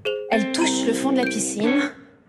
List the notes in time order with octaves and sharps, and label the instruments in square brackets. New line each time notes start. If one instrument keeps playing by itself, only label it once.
[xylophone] G#4 C5 F7
[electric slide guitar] C4 [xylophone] A6
[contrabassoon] C2 [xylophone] A#5
[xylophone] G6 D7
[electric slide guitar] D4 B4 C#5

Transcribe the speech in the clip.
Elles touchent le fond de la piscine,